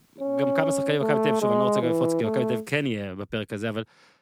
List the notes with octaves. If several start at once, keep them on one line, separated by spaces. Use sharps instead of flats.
C#4
A3
G#3
E3
A3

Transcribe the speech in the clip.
גם כמה שחקנים במכבי תל אביב, שוב, אני לא רוצה גם לפרוץ, כי מכבי תל אביב כן יהיה בפרק הזה, אבל